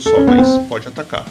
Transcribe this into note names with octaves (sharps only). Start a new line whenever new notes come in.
A4
C#4
B3
C4